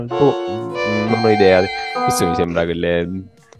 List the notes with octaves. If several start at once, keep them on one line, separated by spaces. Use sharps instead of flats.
F4 A4 A#4 C#5 F#5
B4 D5
F#5 G5 C7
A#3 B3